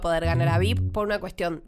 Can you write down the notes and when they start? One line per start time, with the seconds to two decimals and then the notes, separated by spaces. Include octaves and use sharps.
0.24 E2
0.33 B2
0.42 C#3
0.51 G#2
0.60 F#2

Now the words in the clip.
poder ganar a VIP por una cuestión